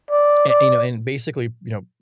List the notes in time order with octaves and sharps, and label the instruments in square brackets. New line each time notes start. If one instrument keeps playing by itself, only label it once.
[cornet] D5
D5